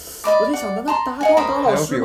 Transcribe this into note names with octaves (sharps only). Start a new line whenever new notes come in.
D5 D#5 B5 D6
D5 F#5
A5 A#5 C6
D#5 F#5 G#5
A#4 C5 B5 D#6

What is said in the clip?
我就想，难道大家都要当还有比老师吗？